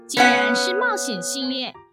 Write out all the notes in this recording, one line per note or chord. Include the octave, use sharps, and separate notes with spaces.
B3 C#4 F#5